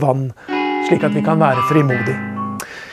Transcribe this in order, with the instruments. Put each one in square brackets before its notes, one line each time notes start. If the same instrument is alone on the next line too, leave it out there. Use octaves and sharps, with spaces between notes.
[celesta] D4 B5 [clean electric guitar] F#4 G#4
[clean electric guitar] G#3
[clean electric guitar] C3 C4 [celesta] B5 D6
[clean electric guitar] G#2 C3 [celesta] G6 A6 B6
[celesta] C#6